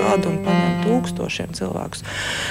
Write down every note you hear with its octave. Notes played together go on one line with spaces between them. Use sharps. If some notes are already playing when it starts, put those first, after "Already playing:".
Already playing: G3
F3